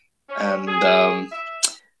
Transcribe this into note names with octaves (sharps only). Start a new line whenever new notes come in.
C#4
G#4
E5